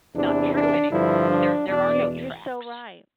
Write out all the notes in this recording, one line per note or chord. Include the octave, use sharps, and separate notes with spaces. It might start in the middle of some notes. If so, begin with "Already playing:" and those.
E2 C3 E3 D4
D4
G2 D3 F3 E4
D4
E2 B2 D4